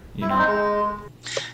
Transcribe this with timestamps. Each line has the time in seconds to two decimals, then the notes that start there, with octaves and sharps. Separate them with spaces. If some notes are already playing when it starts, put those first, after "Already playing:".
0.21 E4
0.30 C4
0.39 D#4
0.47 G#3